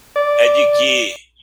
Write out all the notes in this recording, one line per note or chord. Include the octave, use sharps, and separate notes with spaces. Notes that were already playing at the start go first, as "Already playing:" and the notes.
D5